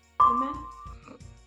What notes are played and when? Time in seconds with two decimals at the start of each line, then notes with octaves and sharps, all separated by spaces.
0.20 C6 D6